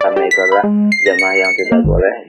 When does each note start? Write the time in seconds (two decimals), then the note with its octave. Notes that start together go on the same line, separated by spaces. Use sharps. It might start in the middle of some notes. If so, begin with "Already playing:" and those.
0.01 D5
0.16 G4
0.31 B6
0.52 B5
0.64 G#3
0.92 C7
1.06 A#6
1.19 C#7
1.45 C#7
1.58 C7
1.72 A#3
1.85 G#1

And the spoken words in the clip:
karena itu adalah jamaah yang tidak boleh